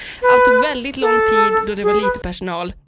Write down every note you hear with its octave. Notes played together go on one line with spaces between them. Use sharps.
B4
A4
G#4
B4